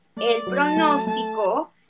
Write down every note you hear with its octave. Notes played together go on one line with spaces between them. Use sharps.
A3 D5
F#3
A5
A3
A3 A5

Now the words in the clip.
el pronóstico